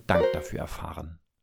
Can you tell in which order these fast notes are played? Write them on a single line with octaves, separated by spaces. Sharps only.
D5 F#4 A#4 C5